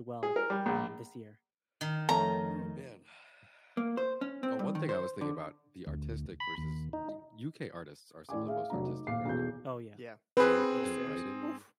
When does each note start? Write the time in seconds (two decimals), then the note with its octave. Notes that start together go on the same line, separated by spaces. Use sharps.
0.23 G#4
0.36 A#4
0.50 G3
0.66 A#1
1.81 D#3
2.09 F2 A3 C#5 A#5
3.77 A#3
3.97 C5
4.21 C#4
4.43 C4
4.59 G2
4.75 D#3
4.89 C5
5.21 D3
5.87 D2
6.40 B5
6.58 D#2
6.93 D#4
8.29 A2 D5 G#5 D6
8.46 G#4 E5 F5
8.70 F1 F#3 D4 A#5
8.86 D#4
9.07 D#1 F5 D6 C7
9.25 B1 E2 G6
10.37 C4 G#4 B4